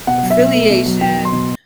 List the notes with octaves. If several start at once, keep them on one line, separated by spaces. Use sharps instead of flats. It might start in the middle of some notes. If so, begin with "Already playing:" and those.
B2 F#5
F#3
E5
B2
A3
B2
F#3
B2 G5
F#3
C6
B2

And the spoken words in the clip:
affiliation,